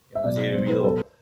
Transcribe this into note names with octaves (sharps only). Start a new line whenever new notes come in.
E5
B2 F#3 D5
B2 F#3 C5
B4
G4
B2 F#3 A4